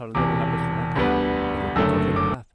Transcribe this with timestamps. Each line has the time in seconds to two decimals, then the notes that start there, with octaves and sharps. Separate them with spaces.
0.15 E1 E2 C3 D6
0.96 D2 D3 G3 B3
1.76 F#1 F#2 D3 A3 E6
2.16 D6